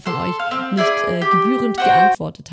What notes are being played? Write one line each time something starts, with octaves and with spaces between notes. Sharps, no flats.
A4 C6
F5
C4
E4 G#4 D5 G#5
G4
F#4 C5 G5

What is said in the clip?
von euch nicht äh, gebührend geantwortet